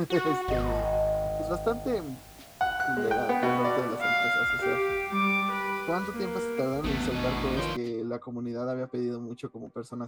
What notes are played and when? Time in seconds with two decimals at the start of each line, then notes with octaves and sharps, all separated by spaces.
0.10 F#4
0.48 G#1 D#4 D#5 F#5
2.61 F#5
2.80 F#6
2.97 G#3
3.11 G5
3.29 B3
3.43 B2
3.65 D5
4.01 F5
4.61 G4
5.09 G3 D6
5.51 B4
6.14 A#3
6.84 A1 E2 F#3 A3 F6
7.12 D2 B2 B4
7.57 D#2 F3 F4 A#4 C#5 D5 G5